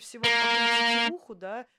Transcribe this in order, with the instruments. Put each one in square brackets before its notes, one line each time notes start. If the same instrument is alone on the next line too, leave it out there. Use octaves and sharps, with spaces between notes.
[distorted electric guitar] A#3